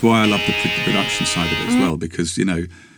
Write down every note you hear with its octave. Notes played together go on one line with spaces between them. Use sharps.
D#4 G#4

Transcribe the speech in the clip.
Mm. why I love the production side of it as well, because you know